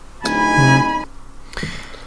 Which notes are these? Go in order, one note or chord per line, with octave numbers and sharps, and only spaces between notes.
D1 D#4 G#5 B5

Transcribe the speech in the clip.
Hmm.